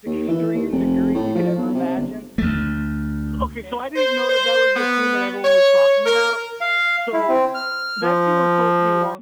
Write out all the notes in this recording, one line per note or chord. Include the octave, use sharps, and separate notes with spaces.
D#2
E3
D#2
F1
A2
F3
B1
C3
G1
D2 A3
C5
C5
B3
C#5
A#4
F5
E4
C4
F6
F3